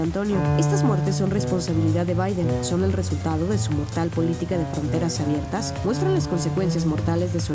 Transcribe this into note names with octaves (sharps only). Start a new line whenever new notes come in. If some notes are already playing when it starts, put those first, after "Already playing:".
D3
B2
G#2
A2
B2
F#2
A2
B2
C#3
B2
C#3
C#3
D3
D3
E3
G#2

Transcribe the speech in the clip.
Antonio. Estas muertes son responsabilidad de Biden, son el resultado de su mortal política de fronteras abiertas, muestran las consecuencias mortales de su